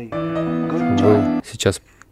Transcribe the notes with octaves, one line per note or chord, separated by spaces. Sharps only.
E3 D5
E3
D#5
B3
B3
B3 F5
D4
E5
D4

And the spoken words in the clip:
вы сейчас